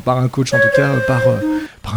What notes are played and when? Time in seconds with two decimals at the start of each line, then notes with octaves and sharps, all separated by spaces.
0.52 C#5
0.73 C5
1.41 D#4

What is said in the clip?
par un coach en tout cas, euh, par, euh, par